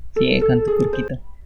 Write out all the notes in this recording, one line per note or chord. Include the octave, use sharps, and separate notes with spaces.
A4
A4
G#4
C5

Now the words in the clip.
sigue con tu curquito.